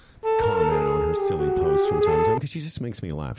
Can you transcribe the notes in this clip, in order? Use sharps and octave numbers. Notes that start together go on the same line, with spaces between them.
A4
A#4
A4
G#4
G4
F#4
G4
G#4
G#4
A4